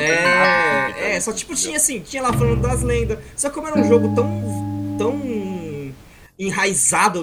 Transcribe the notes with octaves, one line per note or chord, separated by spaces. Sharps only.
F#6 C7
C6 G6 C#7
G#5 A#5 D6 G6 A6 A#6
C2 A2
G#2 D4 G#5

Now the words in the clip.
É, é, só tipo tinha assim, tinha lá falando das lendas. Só que como era um jogo tão. tão enraizado